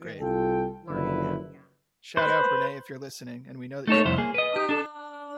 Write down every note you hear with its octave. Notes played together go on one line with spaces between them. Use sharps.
C2 F4 A4 G5
F#1 D3 F3 E4 B4
B4 C5
A3 D#4 A4 C#5
C2 F2 E4 C5
A#3 G#4
B4 D#5
G4
D4 A4